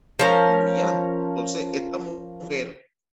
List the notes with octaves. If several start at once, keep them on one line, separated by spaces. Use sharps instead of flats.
F3 C#4 A#4